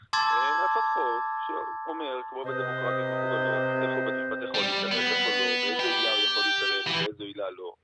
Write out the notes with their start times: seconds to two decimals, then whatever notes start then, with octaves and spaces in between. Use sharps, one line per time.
0.13 A5 C6 D6 E6 G#6 A6
2.44 C3 B4 C5 D#5
4.55 G3
4.91 B3
5.80 G4
6.87 E3